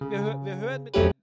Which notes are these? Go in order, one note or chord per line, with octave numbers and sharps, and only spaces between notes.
C#3
F2 F#3 A3 C#4 G4 B4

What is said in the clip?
wir, wir hören mit einer